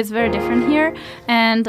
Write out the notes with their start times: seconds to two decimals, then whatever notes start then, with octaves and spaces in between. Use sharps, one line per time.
0.19 D#2 D#3 A#3 F4 G#4 C5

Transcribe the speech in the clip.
it's very different here, and